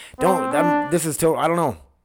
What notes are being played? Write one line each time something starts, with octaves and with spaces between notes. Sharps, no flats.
C4
D4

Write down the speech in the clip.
don't. I'm, this is to, I don't know